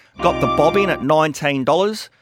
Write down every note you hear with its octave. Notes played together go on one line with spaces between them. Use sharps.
C2 D#4 F4 G4 D6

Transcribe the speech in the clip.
got the bob in at nineteen dollars.